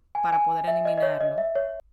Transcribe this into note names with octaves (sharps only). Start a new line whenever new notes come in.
G#5
G#5
E5
D#5
D#5
C#5
D#5
E5
C#5